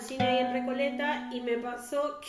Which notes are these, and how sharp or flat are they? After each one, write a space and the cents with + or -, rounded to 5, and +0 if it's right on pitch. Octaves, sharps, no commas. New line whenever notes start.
B3 +0